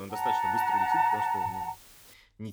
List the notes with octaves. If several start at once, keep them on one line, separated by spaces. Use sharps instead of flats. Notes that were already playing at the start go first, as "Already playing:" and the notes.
F#5 A5 A#5